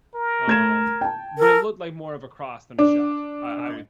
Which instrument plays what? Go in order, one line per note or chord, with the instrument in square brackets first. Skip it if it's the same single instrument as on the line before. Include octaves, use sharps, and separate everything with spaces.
[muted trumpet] A#4
[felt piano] A3 G#6 E7
G5 A5
[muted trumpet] A4 [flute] A#4
[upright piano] D4